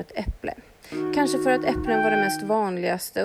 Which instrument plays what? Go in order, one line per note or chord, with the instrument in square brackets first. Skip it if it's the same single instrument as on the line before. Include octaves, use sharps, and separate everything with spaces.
[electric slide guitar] D#3 [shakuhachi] F#4
[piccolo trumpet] G5